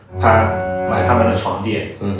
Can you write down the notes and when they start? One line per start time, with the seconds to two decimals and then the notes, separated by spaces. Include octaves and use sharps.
0.12 F#2 F#3
0.51 F#2
0.90 F#2